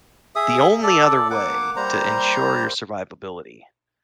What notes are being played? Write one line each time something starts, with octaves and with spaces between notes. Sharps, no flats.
G#4 E5 D#6
A4 D5
A#3 F#5 D6
G3 A#3 C5 A#5